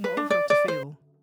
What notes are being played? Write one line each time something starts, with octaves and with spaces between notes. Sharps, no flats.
B4
D4
D5
D5
C5